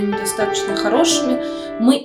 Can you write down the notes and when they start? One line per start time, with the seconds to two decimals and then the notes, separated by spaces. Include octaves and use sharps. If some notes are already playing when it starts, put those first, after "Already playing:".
Already playing: G4
0.12 A4
0.40 G4
0.69 E4
0.96 E4
1.11 D4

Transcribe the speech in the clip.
недостаточно хорошими, мы